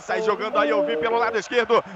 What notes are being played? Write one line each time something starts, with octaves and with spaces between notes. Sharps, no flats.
A3
B3
D4
D4
D#3
F#2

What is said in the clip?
Sai jogando aí, eu vi pelo lado esquerdo.